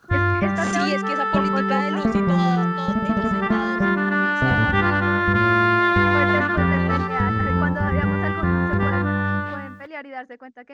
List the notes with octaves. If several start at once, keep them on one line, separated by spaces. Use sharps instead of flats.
G2 F4
G3 G4
A4
G3
G4
A3
G3
F3
A4
G3
A3
G3
A3
G3
A3
G3
G4
A3 F4
G3 F4
D4
D4
C3
G2
A2
F2
G2 G4
F4
D4
F4
G2
A2 F4
G2
D4
F4
F2 G4
A4
G4
A4
G2
A2
G2
F2
G2 G4
F2
G2
F2 F4
G2
G4
F4
D4